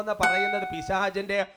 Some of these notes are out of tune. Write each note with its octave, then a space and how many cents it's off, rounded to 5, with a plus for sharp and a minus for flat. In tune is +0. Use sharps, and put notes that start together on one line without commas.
F#5 +5